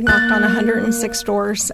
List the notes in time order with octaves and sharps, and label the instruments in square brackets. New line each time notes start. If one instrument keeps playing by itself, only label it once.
[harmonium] A#3 [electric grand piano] F#6 A6